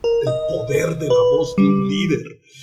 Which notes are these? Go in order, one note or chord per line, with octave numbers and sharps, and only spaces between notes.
A#4
D#5
B4
G3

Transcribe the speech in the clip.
el, poder de la voz de un líder,